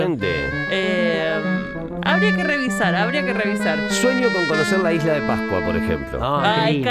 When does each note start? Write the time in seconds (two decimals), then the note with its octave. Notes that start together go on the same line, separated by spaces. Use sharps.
0.21 C#3 C5
0.37 C#3
0.52 D3 C#5
0.67 G3
0.83 G#3
0.98 A3
1.13 G3
1.28 G#3
1.44 F#3
1.75 E3
1.91 F3
2.06 F#3 D5
2.37 D5
2.67 G3 D5
2.83 F3
2.98 F3 C#5
3.14 F#3
3.29 G3 C5
3.45 G#3
3.59 G#3 B4
3.75 G#3
3.90 G3 A#4
4.21 A#4
4.52 G#3 F4
4.67 G#3
4.83 G#3 E4
4.98 A3
6.37 F3 D#4
6.57 E3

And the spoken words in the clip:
el frente. Eh, habría que revisar, habría que revisar. Sueño con conocer la isla de Pascua, por ejemplo. Ah, qué Ay, lindo.